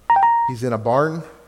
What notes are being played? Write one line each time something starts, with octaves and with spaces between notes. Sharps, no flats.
A#5
G5
A#5